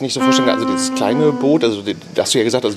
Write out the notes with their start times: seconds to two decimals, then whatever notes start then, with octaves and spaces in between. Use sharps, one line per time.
0.19 C4
0.63 C4
1.06 B3